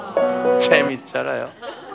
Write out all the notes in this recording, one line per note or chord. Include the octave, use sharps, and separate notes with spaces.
B2 F#3 B3 F#4 C#5
B4
C#5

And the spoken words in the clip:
재밌잖아요.